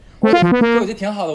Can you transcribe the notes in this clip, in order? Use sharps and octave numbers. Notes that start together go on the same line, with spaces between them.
A3
F4
F3
B3
A#3